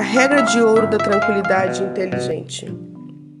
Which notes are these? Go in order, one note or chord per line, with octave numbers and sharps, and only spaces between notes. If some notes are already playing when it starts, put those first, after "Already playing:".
Already playing: C2
F5
C2
E5
F5
C#2 E5
E5
E5
G#3 F5
F5
B2
B2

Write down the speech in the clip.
regra de ouro da tranquilidade inteligente.